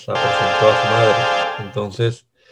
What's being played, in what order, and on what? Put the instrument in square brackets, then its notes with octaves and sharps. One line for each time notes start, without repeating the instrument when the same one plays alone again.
[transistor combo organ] G#4 A4 C5 D5 F5 G5